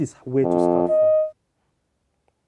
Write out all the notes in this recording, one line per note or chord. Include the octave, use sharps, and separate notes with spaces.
F2
D#5